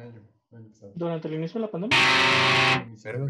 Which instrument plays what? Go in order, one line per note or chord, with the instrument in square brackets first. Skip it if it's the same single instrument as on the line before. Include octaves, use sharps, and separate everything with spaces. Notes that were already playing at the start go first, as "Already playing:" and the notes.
[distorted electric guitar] C3 F#3